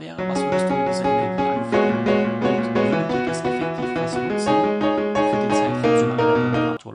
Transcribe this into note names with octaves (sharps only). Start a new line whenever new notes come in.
F#3
C#4 G#4
F#3
C#4 G#4
F#3
C#4 G#4
F#3
C#4 G#4
A#2
G#3 B3 F#4 C#5
A#2
G#3 B3 F#4 C#5
A#2
G#3 B3 F#4 C#5
A#2
G#3 B3 F#4 C#5
E3
B3 F#4
E3
B3 F#4
E3
B3 F#4
E3
B3 F#4
G#3
D#4 G#4 C#5
G#3
D#4 G#4 C#5
G#3
D#4 G#4 C#5
G#3
D#4 G#4 C#5
B2
A#3 D#4 A#4
B2
A#3 D#4 A#4
B2
A#3 D#4 A#4